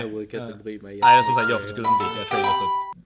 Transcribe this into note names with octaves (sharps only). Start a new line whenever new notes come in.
A#5
F6
B5
A4
G4
B5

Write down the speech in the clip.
Jag brukar inte Ja. bry mig Nej, som sagt jag försöker undvika trailers att